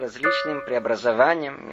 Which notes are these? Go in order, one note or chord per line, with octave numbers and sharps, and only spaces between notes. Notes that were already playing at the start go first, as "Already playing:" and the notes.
C#5 D6 D#6 F#6 A6 C7